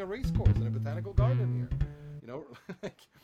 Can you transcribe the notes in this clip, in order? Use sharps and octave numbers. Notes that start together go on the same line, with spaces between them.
E3
A2
G#2
A2
B2
C#3
D3